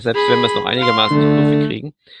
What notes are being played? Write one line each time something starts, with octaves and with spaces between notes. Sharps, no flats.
G#4 B5
F5 C6
D3 A3